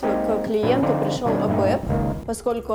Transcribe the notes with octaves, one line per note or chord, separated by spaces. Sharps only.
G#3 A#3 C4 D#4 G4
A#2 F#3 D4 B4
D3 F3 C4 D#4 F4 D5
B2 D#3 G3 C#4 D4
G2 A#2 A3 D#4
C#2 D#3 A#3